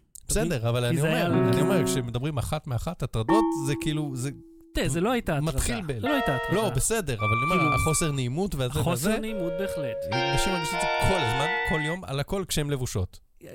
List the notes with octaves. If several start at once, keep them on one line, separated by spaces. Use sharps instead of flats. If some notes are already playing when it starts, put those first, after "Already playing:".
C3 F#3
E4 G#5 C#6
A#4 E5 F5 A#5
D6
A#4 C#5
F4 A#4 C5 G5
F4 D#5 F#5 A5
B6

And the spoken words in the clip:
בסדר, אבל אני זה היה- אומר, כי- אני אומר, כשמדברים אחת מאחת, הטרדות, זה כאילו, זה... תראה, זה לא הייתה הטרדה. מתחיל ב- זה לא הייתה הטרדה. לא, בסדר, אבל אני אומר, כאילו, החוסר נעימות והזה חוסר והזה, נעימות בהחלט. נשים מרגישות את זה כל הזמן, כל יום, על הכל כשהן לבושות.